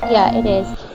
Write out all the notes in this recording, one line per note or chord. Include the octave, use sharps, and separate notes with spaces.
A#3 F5
A#2
A#2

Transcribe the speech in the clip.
Yeah, it is.